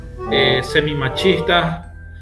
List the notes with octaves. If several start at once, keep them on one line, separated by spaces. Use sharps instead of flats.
F#4
A#2 F#3 A3 G4
G4
A4
A#4
G2 D3 G3 A4
D#4
F#4
G4
A#4
D5